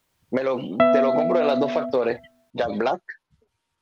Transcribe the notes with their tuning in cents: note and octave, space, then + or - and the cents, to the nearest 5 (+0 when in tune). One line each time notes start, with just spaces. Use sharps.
B3 +0 E5 +15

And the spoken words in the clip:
me lo, te lo compro de los dos factores. Jack Black.